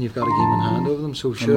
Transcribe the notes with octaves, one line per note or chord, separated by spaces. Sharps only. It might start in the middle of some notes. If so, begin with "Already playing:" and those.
D3 C6
A#5
F2 A5
A#5
F2
F3